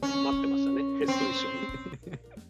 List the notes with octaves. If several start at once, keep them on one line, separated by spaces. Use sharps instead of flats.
C#4
C4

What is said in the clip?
待ってましたね、S と一緒に。